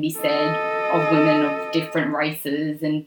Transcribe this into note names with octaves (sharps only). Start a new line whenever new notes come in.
A4 D#5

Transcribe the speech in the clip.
be said of women of different races and